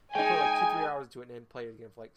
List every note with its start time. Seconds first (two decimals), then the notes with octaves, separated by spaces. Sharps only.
0.15 G#3 D#4 G5 G#5